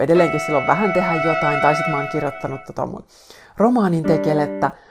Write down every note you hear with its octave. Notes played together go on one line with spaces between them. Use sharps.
E5 F#5
G3 D4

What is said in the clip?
edelleenkin silloin vähän tehdä jotain, tai sitten mä oon kirjoittanut tota mun romaanin tekelettä,